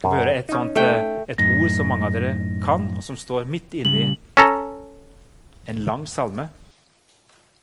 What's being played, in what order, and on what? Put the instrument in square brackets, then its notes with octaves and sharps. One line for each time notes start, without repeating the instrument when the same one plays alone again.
[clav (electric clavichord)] F#2
C#4 D#4
[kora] A3 G5
[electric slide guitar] F#2 A2 D#4 [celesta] A#6
[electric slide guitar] C#3 G3 [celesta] F#7
[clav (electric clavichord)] C#4 A4 A#5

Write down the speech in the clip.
skal få høre et, sånt, eh, et ord som mange av dere kan, og som står midt inni en lang salme.